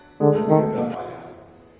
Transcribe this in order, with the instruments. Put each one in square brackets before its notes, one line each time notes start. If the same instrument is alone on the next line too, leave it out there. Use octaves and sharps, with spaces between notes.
[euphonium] D3 [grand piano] G#3
[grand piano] A3
[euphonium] D#3 [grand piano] A3
[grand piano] A#3